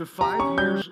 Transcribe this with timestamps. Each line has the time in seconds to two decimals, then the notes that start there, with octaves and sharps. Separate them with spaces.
0.21 G4 A#5
0.39 C#4 C#6
0.58 G3 G6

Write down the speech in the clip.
of five years